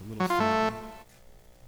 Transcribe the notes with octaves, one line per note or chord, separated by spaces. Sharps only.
F#3
F4
A3